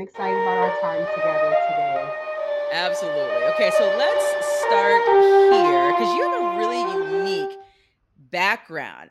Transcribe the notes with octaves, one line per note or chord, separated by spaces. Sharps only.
A#4
D5
D#5
F5
D#5
D5
D5
D#5
D5
D5
A#4
G4
F4
F4
G4